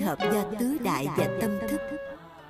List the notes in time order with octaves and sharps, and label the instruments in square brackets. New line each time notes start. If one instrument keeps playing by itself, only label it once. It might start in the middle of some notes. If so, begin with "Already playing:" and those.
[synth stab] G#4 C#5 F#5
[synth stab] B2 G3 [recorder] C#5